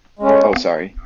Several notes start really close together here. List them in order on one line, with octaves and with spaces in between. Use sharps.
G#3 C#4 A3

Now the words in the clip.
Oh, sorry.